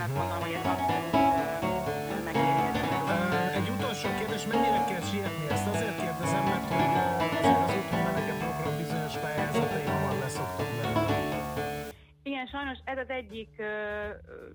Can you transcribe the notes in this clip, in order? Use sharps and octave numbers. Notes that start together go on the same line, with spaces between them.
F#2
E3
F#4
F#2 C#4 E4
C#4
E3 B3 D4
D2 C#4 E4
D3
D2 F#3
D3
D2 G3
C#3 E3 F#3 A#3
D2
B3 D4
C#3 E3
F#3
G2 G3
D3
G2
D3
D2 G3 B3
D3
D2 A#3 C#4
D3
G2
E3
G2 B3 D4
E3
D2
C#3 E3
D2 G3
G3
C#3 E3
D4 F#4
F#2 B3 D4
E3 E4
D4
F#2 A#3 C#4
E3 G3 B3
D2 G3 B3
D3
D2
D3
D2
D3
D2 G3 B3
F#3 A#3
D3
G3
F#2 G3
D3
F#2
D3
D2 F#4
E4
D3 D4 F#4
D2
D3